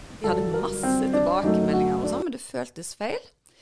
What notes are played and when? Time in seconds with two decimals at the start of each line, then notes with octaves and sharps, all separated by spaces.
0.23 G1 G2 F#3 A4
0.54 A#4
0.83 C4
1.13 D4
1.43 F#2 F#3 A3 D#4
1.73 F#4
2.03 D4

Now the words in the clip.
De hadde masse tilbakemeldinger og sånn, men det føltes feil.